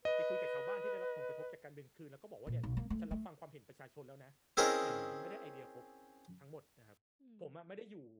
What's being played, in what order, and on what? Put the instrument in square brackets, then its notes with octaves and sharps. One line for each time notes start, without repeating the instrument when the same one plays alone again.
[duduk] B4 [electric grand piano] D#5
[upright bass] A#2
B1
A#3
A3
A3
[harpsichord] C4 C#4 E4 G#4 A#4 D#5